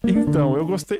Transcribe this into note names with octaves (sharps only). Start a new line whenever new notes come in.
A#3
D4
D3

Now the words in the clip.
Então, eu gostei.